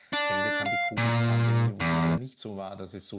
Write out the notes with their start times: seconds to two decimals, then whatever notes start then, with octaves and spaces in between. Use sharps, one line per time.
0.13 D4
0.66 F5
0.97 A#2
1.80 E2